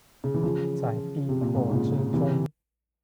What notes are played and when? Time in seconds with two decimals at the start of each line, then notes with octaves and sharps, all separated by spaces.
0.24 C#3
0.34 E3
0.43 C#3 F3
1.29 C3
1.41 A#2
1.55 G#2 C3
1.71 A#2 C#3
2.14 C3 E3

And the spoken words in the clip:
在逼迫之中，